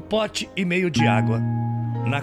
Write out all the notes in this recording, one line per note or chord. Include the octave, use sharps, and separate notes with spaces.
A#2 G#5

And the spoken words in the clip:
pote e meio de água na